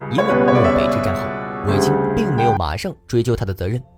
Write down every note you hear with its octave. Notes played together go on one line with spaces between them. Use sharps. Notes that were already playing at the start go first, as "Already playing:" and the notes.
Already playing: C#2 C#3 G3
C#5
C#2 B2 G3 B4
C#5
D5
E5
D2 C#3 G3
G5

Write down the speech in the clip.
因为漠北之战后，卫青并没有马上追究他的责任，